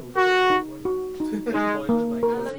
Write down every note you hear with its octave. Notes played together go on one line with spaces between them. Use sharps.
F#4 A#4
D#4
F#4
D#4
G#3 D#4
A#3
A#4